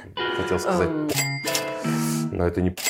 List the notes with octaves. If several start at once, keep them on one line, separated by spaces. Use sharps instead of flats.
F4 F#4 G#4 B4
C#3
D#4 A4 B4 C5 E5
D#3 A#3 E4 G4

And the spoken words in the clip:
Хотел сказать. Но это не